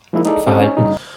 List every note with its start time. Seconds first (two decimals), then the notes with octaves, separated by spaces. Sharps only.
0.13 F3 G#3 A#3 D#4 E4
0.25 D#4 G#4 A4 D5
0.46 C4 C#4 G4 A4 D#5
0.61 C#4 D#4
0.77 G2 C#3 G3 D#4